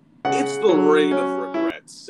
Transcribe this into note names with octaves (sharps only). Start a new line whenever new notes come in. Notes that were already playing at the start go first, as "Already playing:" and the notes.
C#3 F#5
F#3
C#4
E4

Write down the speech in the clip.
it's the rain of regrets.